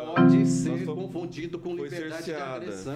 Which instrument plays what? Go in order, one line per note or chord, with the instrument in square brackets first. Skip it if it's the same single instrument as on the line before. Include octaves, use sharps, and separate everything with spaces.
[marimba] C3 E3 F#3 C4 F4